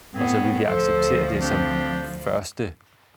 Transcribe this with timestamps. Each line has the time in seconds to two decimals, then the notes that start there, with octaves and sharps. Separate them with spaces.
0.15 A2 B3 C4 G#4
0.67 D2 F3 A4 C5
1.40 C4 D4 G4